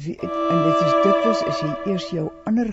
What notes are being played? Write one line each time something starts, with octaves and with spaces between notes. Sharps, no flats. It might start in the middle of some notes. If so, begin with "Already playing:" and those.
E4 D5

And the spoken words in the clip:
weet en dit is dikwels as jy eers jou ander